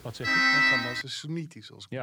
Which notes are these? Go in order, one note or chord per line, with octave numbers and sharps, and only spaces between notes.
C4 D#4 E5